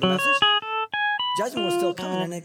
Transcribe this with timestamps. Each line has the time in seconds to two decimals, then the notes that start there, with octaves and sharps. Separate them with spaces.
0.03 F#3
0.19 C#5
0.42 G#4
0.62 A4
0.94 G#5
1.19 B5
1.57 F4
1.98 F#3